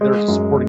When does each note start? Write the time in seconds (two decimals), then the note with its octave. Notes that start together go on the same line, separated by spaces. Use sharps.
0.01 G#3
0.28 F#2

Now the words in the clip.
there as a supporting